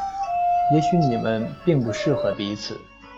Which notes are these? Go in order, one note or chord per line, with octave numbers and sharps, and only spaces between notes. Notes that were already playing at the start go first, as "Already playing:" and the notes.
Already playing: G5
F5
D#5
D5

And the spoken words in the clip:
也许你们并不适合彼此；